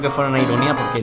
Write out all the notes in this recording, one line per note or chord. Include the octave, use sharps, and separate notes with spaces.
A2 A#3 F#4
D3 E3 G#3 C#4 D4 C#5
A#3 E4 F#4 G#4
C4 G#4 B4 D#5 F#5 G5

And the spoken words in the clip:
que fuera una ironía porque